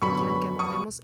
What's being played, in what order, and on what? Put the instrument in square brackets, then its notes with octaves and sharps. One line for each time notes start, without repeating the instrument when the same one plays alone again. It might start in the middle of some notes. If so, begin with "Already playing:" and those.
[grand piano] F#2 D3 F#3 B3 [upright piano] B5 C#6
[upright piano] C#6 D#6